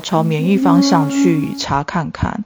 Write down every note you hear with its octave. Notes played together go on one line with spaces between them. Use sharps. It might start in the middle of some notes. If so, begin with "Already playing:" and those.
A3
C4
C#4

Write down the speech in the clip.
朝免疫方向去查看看。